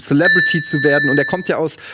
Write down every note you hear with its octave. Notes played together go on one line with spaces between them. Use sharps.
A6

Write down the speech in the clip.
Celebrity zu werden. Und er kommt ja aus